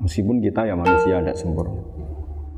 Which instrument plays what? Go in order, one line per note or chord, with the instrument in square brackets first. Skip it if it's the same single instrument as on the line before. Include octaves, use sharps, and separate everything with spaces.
[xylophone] A#4 A5 F6